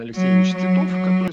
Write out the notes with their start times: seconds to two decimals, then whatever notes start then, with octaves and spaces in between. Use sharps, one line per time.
0.16 F#3
0.54 F#3
0.92 F#3